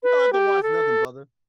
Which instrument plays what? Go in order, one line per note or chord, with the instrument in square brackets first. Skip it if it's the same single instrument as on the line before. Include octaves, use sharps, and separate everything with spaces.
[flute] B4
G4
A4